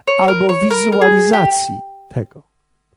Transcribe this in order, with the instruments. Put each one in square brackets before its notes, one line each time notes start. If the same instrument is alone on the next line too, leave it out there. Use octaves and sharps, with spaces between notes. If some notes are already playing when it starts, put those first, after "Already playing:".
[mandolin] C#5
A#4
C#5
A#4
A#4
G#4
G4